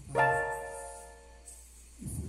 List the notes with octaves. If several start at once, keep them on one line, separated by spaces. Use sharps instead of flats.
A#4 C#5 D#5 F5 A5